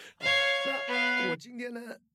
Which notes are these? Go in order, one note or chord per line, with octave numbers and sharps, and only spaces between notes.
C#5 F5
B3 F5